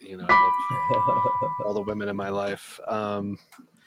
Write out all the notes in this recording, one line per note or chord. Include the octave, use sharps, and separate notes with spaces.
B5 D6 B6